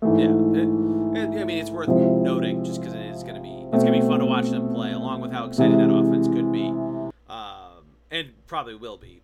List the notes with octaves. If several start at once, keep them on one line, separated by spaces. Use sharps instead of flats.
G#2 E3 A3
C3 F3 G#3 C4 E4
B2 A3 C4
C3 E3 G#3